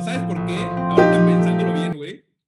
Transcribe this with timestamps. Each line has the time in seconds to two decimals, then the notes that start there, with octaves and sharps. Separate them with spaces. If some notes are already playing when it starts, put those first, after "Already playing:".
Already playing: F3
0.15 A2
0.36 A#1
0.56 F3
0.77 C4
0.97 A#2 D#4 G4
1.18 F3
1.39 A3
1.59 A3